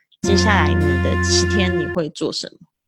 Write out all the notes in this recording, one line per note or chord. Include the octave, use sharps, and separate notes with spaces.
F2 F#3 F4
F4